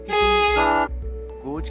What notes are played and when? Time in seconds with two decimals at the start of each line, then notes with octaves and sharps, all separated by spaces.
0.11 G#4
0.56 E3 D4 F6